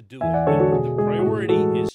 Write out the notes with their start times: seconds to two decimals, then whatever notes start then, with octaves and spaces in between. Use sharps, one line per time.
0.21 E2 E5 G#5
0.34 D5 F#5
0.47 D3 G#3 A4 C#5
0.60 F#4 A4
0.72 B2 G#4
0.98 G#3 G#4
1.19 F#4
1.23 A2 G#4
1.49 E3 G#3 F#4 A4